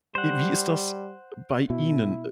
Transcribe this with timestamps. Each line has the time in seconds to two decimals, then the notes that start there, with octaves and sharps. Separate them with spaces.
0.15 G3 C5 F#5
1.70 B2 E4